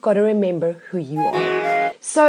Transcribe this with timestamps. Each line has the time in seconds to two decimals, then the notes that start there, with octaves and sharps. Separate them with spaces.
1.17 G#5
1.33 F#2 E3 G#3 F#4
1.63 F5